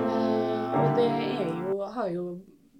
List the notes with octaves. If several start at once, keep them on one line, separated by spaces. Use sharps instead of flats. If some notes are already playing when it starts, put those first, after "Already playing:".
Already playing: A#2 A3 C4
D3 G3 A#3 E4 G4